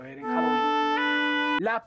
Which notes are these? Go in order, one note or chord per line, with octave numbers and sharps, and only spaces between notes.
B3 A4
D4
B4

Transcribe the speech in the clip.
ver en Halloween. La